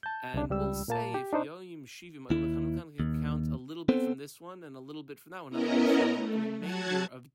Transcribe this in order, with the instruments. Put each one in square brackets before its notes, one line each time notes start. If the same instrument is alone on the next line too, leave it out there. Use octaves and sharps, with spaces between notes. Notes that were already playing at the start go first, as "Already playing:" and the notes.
[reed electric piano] A5 G6
C2 C#3 D4
C#2 G3 E6
A#2 A#3 A5
G4
D4 D#4 C5
[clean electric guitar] D#2 E4
D#2
B3 C4 A4 C5
[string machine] B3 C#4 E4 A#4 D#5 A#5
A3
F#3 F#4 F#5 A5 G#6